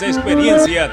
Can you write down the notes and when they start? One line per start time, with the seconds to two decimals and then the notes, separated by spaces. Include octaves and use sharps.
0.05 C4
0.27 D4
0.46 D#4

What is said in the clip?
de experiencia